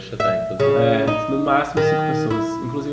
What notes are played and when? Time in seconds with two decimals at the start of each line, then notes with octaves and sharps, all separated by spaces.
0.20 E5
0.60 C#3
1.08 D#4
1.77 D#3
2.30 E4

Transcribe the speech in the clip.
chutar, inclusive. É, no máximo cinco pessoas. Inclusive,